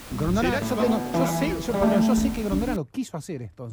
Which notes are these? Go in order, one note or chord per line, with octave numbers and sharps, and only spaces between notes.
G3
A2
G2
A2
B2
E3
E3
G3
A3
B3
D4